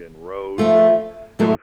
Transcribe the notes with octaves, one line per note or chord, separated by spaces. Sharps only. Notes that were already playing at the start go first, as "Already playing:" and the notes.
F3 A3 F4
B2 F#3 A3